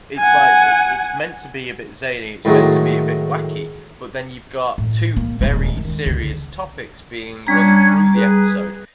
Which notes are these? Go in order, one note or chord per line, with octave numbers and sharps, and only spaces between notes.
F#5 G#5
A2 D#3 F#3 G#3
A2
A#3
D#1 G#3
D#3
C#2 D3
G3 C#4 D4 A#5 G#6
G#4 B4